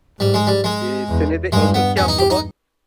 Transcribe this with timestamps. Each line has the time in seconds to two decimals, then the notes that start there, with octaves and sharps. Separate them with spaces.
0.19 G#2 G3
0.34 G#3
0.47 G3
0.64 G#3
1.09 E2
1.52 G2 G#3
1.74 B3
1.97 E2 C#4
2.08 D#4
2.18 G4
2.30 D#4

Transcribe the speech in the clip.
Ee, senede Sen 52 hafta var.